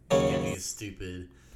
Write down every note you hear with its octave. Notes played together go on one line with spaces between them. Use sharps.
D#2 C#3 F#3 C#4